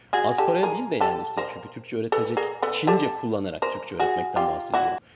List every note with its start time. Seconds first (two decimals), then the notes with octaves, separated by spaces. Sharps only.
0.13 F#4 G#4
0.38 G4 A4
0.63 G#4 A#4
1.01 G4 A4
1.37 A#4 C5
2.12 A4 B4
2.37 G#4 A#4
2.62 A4 B4
2.87 G4 A4
3.62 A#4 C5
3.99 F#4 G#4
4.36 F4 G4
4.74 E4 F#4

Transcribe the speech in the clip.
Az paraya değil de yani üstelik çünkü Türkçe öğretecek Çince kullanarak Türkçe öğretmekten bahsediyorum.